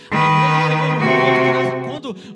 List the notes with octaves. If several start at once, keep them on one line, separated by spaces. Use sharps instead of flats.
D#3 B4
C3 F#4